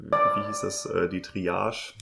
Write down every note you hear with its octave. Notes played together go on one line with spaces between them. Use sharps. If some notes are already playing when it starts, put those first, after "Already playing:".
D5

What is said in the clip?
wie hieß das, äh, die Triage,